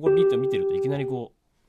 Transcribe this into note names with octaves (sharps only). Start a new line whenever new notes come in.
G4